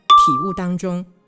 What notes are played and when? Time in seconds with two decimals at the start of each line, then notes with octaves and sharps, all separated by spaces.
0.10 D6